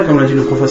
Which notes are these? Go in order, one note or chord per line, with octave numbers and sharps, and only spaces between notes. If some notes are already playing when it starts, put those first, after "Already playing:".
Already playing: E4
G#4 C5
E4
G#4 C5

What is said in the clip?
comme l'a dit le prophète